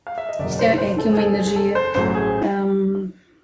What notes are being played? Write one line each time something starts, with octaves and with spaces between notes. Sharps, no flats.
F5
E5
D#5
F#1 E2 B2 F#3 A#3 D5
C5
C5
A4
G#4
A4
A4
C5
A1 A2 F#3 A3 C5
G#4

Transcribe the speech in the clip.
Isto é, é aqui uma energia, um,